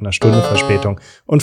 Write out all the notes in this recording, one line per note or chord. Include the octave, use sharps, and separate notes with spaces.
E2
F3
D3
C#3